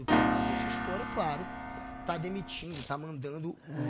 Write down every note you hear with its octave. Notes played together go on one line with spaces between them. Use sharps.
C2 A#2 D#4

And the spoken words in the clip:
do Planalto essa história, claro, está demitindo, está mandando